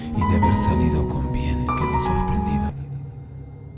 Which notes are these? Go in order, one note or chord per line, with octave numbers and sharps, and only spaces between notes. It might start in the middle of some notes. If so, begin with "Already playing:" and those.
Already playing: D#2
G#3
B5
B1 A#5
F#3
B1
B2
B1
D6
F#3 B5
A#5
F#2 G#5
G#3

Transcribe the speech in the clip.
y de haber salido con bien, quedó sorprendido.